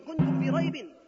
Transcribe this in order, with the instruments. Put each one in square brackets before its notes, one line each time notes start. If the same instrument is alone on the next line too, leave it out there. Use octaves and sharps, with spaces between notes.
[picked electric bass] D#3 F3 F#3 C4